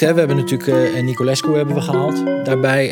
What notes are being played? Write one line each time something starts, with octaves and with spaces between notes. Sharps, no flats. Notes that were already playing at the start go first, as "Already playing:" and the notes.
F#3
F4
E4
B6
D6
D#4
F3
F#4
C#4
C#5
G4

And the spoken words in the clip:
Hè. We hebben natuurlijk eh Nicolescu hebben we gehaald daarbij.